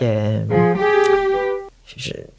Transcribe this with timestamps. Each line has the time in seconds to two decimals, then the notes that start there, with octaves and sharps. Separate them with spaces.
0.49 F3 G#4
0.80 G4 G#4
1.33 B4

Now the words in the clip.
euh, je suis